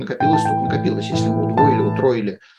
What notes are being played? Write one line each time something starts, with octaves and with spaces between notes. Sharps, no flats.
A2 E3 G5
A5
G5
A2 E3
A2 E3
A2 E3 A5